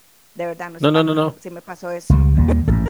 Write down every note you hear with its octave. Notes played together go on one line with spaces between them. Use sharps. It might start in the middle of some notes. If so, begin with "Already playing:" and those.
C#2 G3
D#2 A#2 G3
A1 G#2